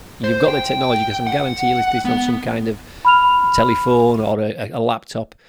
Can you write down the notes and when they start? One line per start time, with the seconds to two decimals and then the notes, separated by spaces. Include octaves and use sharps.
0.24 C5
0.48 G5
1.27 F#5
2.05 B3
3.05 B5 F6 F7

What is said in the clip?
you've got the technology because I'm guarantee you're listening on some kind of telephone or a, a laptop.